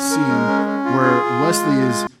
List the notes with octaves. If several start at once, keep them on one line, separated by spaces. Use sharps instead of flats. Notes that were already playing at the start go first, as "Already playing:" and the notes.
Already playing: C#4
A#4
G#3
C#4
C#4
F4
G#4
F4
G#3
G#3
F4